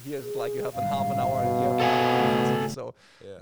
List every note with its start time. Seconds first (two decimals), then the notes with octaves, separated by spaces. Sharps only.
0.21 G#4
0.74 G#1 G2 A#2 F5
1.43 B2
1.80 A4 F#5 G#5
2.14 G#1 C#3 A3